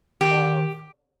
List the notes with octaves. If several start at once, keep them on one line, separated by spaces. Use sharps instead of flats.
D#3 G4